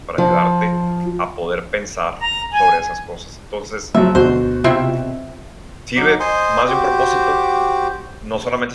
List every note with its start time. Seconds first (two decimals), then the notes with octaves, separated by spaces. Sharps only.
0.18 F3
2.20 A#5
2.51 G#5
3.94 F3 F#3 E5
4.15 D2 B2 F#4 C5
4.64 C3 C4 E4 F4 E5 G5
5.96 F#3 D#4 D6
6.20 C5 D#5 G#5 C6
6.68 F#4 G4 C5 D6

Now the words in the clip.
para ayudarte a poder pensar sobre esas cosas. Entonces, sirve más de un propósito, no solamente